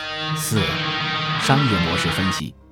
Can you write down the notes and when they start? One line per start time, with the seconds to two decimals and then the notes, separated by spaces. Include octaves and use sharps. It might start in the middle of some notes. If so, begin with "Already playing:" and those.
Already playing: D#3
0.57 E3
0.71 D#3
0.85 D#3
1.01 D#3
1.14 D#3
1.43 A3
1.58 G3
1.72 F3
1.86 E3
2.08 D#3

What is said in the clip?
四、商业模式分析：